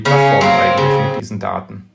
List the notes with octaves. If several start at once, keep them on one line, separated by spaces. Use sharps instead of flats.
C#3 C#4
F#3 A#3 C4
C#3